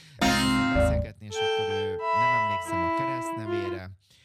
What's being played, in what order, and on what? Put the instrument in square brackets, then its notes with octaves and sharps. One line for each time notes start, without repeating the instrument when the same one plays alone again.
[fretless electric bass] C2 G#3 [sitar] C4 D#4 F4
[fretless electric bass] G1 D#2 G#2 [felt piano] D5
[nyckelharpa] A4 G5
E5 B5
E4
F4